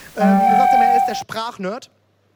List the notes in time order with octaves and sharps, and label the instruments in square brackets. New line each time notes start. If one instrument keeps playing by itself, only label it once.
[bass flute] G3 [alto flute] G5
[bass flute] F#5